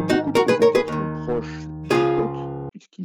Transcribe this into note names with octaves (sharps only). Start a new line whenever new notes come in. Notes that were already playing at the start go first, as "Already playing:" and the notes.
Already playing: G#2 D#3
D#4 F#4
F#4 A#4
G#4 B4
A#4 C#5
G#4 B4
D#2 D#3
C#2 C#3 F3 F4 G#4